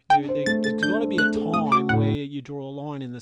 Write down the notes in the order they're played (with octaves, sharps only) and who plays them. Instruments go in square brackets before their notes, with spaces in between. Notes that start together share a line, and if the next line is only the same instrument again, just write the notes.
[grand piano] D4 [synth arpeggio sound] G5
[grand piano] C5
[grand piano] A3 [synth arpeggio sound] A6
[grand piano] A4 [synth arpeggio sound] A6
[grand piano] D4 [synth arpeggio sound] G6
[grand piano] C5
[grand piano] A3 [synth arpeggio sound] F#6
[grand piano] A4
[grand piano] A3 [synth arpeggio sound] D#6
[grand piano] F#4 [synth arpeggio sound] D6
[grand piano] A2 [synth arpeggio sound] F#5